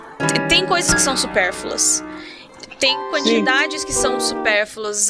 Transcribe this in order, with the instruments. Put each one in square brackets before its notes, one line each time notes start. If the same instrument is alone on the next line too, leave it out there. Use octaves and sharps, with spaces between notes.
[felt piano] D#3 E3 B5 [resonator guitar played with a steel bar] G3 C#4
[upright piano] B1 [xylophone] F6 G#6
[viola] G4 C5 [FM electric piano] A5 B5
[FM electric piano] D4 D#4
[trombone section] A#3 D#4 F4 [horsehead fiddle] G4 [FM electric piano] B4